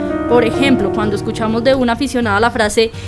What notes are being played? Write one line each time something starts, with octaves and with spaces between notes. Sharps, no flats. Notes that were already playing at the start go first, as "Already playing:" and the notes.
Already playing: G2 F#3 D4 E4 F4
D#4
D#3 D#4
F4
G2
F#4
D#3
G3